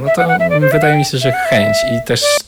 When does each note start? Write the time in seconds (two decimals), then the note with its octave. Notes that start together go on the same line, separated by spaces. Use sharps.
0.06 E5
0.18 F#5
0.28 F#5
0.39 E5
0.50 D5
0.61 C5
0.72 E5
0.83 F#5
0.93 G5
1.21 E5
1.33 F#5
1.45 E5
2.22 D5